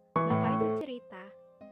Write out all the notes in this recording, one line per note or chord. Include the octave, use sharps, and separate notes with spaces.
E3 C#6
A2
A2
A3